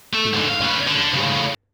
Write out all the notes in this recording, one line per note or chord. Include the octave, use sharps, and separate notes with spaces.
A3 A4
G#2 D3
F5
C#4 B4
D3
A2 C#3